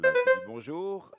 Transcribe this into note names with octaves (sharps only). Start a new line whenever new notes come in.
C5
B4
C5